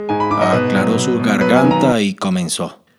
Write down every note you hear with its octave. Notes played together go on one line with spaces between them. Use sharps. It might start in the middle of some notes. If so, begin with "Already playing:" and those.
Already playing: G#3
G#2 G#5
B5
G#2 D6
D#5
B2 B4
F#3
B2
B2
F#3 B4
G#5
D#3
A#5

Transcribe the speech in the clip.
aclaró su garganta y comenzó.